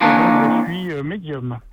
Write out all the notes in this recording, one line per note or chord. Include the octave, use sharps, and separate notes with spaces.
C3 E3 A#3 D4 F5 A5